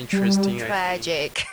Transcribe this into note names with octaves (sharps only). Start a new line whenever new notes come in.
G3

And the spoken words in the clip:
interesting. Tragic